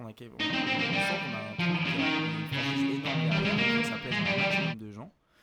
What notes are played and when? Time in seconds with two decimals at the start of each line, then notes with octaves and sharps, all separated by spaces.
0.40 D#4
0.53 C4
0.67 C4
0.79 A#3
0.93 G3
1.59 F3
1.86 C#3
1.99 D#3
2.52 C#3
3.05 D#3
3.31 G3
3.45 G#3
3.58 A#3
4.11 G#3
4.25 G3
4.38 G3
4.50 G3